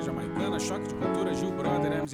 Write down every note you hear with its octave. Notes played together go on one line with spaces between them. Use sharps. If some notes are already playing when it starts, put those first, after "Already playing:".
Already playing: F#2 E3 G#3
G#2 G#3 B3
F#3 C#4 E4 A4
E2 D3 G#3 D4